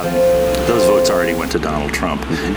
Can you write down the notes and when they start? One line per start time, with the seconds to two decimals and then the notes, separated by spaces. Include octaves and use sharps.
0.03 F3 A3 C4
0.66 F3 A3 C4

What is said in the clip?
Um, those votes already went to Donald Trump, mm-hmm.